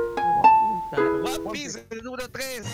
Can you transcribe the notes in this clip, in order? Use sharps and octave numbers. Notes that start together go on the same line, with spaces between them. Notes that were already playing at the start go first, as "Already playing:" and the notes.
Already playing: F4 A#4
G#5
A5
E4 G#4 B4